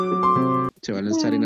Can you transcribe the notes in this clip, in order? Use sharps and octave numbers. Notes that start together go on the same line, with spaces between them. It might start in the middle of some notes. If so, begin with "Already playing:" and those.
Already playing: F#3 D6
F#3
C6
C3